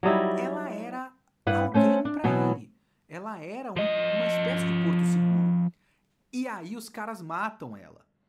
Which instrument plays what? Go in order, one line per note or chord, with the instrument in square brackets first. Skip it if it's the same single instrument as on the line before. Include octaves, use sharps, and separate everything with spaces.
[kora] F#3 G3 D#4 E4
[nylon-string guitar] G2 E4 B4 F#5
A3 C#4 C5 E5
D4
B2 E3 F#3 B3
[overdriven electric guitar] F3 D#5